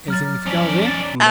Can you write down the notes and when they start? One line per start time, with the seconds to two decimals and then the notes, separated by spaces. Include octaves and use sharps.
0.08 F#3 F6 A6
0.47 F3 C#4 D5 B6
0.86 A6